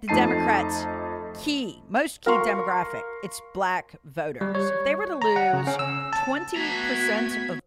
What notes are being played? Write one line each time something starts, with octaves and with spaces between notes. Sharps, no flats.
F2 A3 D#4 A5 C7 D#7
A#4 F5 A#5 C6 C#6
G3
C#5
A#5
F#5
C#3
C#4
E6
A5
A3 B3 F#4 A#5 G#6 B6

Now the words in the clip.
the Democrats' key, most key demographic. It's black voters. If they were to lose 20% of